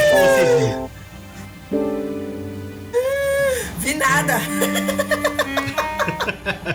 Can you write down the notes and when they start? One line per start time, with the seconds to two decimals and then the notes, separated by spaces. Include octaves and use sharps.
0.09 C3 A4
1.71 G#3 C#4 D4 G4 A4 D5
4.06 D3 E3
4.46 G3 D4
5.04 D4
5.44 C#4
5.76 D#4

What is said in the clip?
O que você viu? Vi nada.